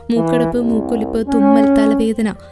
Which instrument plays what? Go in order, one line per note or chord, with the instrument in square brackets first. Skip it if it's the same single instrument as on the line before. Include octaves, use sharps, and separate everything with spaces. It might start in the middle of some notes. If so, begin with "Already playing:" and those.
[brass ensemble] E3
C2
C#4